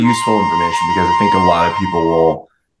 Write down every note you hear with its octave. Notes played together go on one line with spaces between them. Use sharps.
A#5 C6